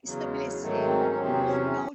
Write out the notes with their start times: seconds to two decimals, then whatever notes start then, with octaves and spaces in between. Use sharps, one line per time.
0.05 E2 C#3 F#3
0.22 G#3
0.34 F#3
0.62 G#2 D#3 F#3 A3
0.81 C4
1.00 C#4
1.10 C#4
1.19 E2 C3 F#3 C4
1.48 C#4